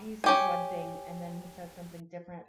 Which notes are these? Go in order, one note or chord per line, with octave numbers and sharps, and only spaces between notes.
C#4 G4 G#5